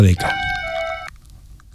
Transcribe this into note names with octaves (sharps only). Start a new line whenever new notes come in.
F#5 G5
E5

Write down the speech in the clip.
beca.